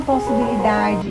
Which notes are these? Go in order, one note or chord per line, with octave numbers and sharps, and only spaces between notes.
G#4
B4 C#5
B4 C#5 G5 G#5
A#4 C5 F#5
D#4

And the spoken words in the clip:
possibilidade